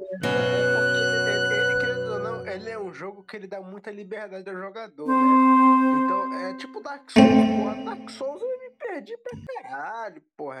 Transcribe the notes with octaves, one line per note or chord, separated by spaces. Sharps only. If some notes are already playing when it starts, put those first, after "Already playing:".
F#2 B2 F#3 B4 F#6
C4 C5
A3 C4